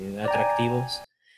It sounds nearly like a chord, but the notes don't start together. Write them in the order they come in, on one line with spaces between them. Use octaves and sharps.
D5 A#5 G5 G#5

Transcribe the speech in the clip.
atractivos.